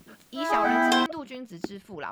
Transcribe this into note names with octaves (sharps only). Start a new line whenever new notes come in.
E4
G#4
B3 F#5 G5 B5
C5